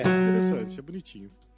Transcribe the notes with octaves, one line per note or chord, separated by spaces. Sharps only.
F#3